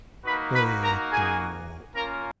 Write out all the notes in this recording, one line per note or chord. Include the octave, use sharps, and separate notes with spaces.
A#3 D#4 F#4 B4 B5
B4 B5
A#4 A#5
G#4 G#5
A#3 C#4 F4 A#4 A#5